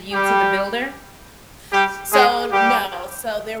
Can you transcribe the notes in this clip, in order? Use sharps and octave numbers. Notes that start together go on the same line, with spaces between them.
G3 G4
G3 G4
G#3 G#4
G3 G4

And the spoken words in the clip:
you to the builder? So no, so there